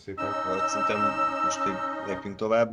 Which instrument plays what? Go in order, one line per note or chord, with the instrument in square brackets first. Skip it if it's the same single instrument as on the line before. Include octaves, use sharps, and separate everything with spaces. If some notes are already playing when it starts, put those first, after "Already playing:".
[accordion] C#4 D#4 D#5 [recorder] E6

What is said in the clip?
szépen. Jó, szerintem most így lépjünk tovább.